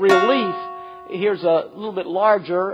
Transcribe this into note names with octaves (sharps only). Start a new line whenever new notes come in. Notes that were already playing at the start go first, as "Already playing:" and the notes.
F#4 F5